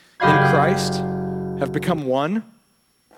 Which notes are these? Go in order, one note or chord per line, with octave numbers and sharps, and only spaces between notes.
F#1 G4 D#5 F5 B5 G#6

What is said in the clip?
in Christ have become one.